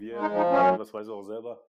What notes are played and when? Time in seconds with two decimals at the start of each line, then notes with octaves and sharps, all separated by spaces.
0.12 G#3
0.21 D#4
0.31 F3
0.37 D#4
0.51 F#2 C#4